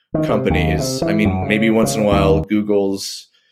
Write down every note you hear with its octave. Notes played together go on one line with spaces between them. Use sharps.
D#3
C3
D#2
C3
E3
F#2
C#3
C#3
D#2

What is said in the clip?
companies. I mean, maybe once in a while, Google's,